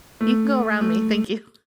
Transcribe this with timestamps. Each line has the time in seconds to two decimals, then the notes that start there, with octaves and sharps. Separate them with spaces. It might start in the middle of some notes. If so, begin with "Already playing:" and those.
0.21 A3
0.81 A3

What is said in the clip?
You can go around me. Thank you.